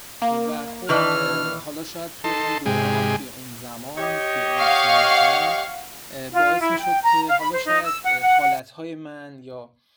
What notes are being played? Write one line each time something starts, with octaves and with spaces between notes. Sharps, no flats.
A#3
D#3 E3 D4 B4 F6
D#4 A4 A5 C6
G#2 C3 G#3 G4 G#5
G4 C#5 D#5
F5 F#5 C#6
F4
E4
G5
A#5
F5
B5
C5
D#4
E6
F#5
F#5
F#5